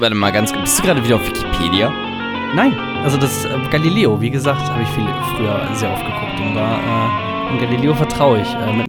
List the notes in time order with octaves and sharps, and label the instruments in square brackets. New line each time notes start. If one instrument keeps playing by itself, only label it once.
[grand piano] C#3 [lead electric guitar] F#4
[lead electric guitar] C#4
[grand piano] F2
[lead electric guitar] D4
[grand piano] F#1 [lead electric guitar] G#4
[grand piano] F2 [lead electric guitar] G4
[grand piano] F#2 [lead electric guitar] F#4
[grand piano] F#1 [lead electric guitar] G#4
[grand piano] F#1 [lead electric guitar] A4
[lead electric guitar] A#4
[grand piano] F#1 [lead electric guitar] B4
[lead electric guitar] A#4
[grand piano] C3 [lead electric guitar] A4
[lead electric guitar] G4
[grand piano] G1 [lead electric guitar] G4
[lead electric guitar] G#4
[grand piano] G1 [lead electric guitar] A4
[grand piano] C3 [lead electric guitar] G4
[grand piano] D3
G1
[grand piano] D3 [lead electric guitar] F#4
[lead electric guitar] F#4
[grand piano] G1 [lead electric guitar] G#4
[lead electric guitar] G#4
[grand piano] C3 [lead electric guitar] F#4
[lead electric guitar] F4
[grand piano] C3 [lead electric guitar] D4
[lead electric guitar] C#4
[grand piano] C3 [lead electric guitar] C4
[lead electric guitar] B3
[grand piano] E3 [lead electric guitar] A#3
[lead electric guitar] G#3
[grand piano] F#2 [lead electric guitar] G3
[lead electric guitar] F#3
[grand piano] C#3 [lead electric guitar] F#3
[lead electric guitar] G3
[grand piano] F#1 [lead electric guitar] G#3
[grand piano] F#2 [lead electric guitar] A3
[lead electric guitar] A#3 [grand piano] C4
[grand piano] B2
B2
C4
[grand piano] A#2 [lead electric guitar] B3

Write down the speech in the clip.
warte mal ganz, bist du gerade wieder auf Wikipedia? Nein, also das äh, Galileo, wie gesagt, habe ich viel früher sehr oft geguckt und da äh, und Galileo vertraue ich äh, mit